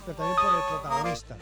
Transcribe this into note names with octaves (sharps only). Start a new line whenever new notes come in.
C#5 A5
D#6
A#3 A#4 D#6
A#3 F4 D5